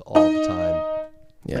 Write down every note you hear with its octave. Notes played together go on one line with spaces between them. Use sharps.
D#4 D#5